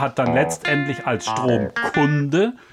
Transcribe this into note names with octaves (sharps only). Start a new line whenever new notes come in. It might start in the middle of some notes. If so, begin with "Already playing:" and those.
E2
F4
A2
B1
A#3
D4